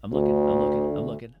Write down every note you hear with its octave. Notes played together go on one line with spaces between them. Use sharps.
D2